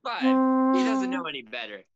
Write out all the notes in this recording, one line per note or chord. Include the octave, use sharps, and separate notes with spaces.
C4